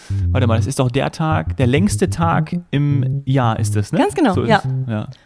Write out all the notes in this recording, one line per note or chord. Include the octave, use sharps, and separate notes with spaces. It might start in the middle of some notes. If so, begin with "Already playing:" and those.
G2
F2
G2
G2
F2
G2
G#2
G#2
G2
G2
C#3
D#3
F3
A#2
C3
C#3
C3
A#2
G#2
G2
D#3
C3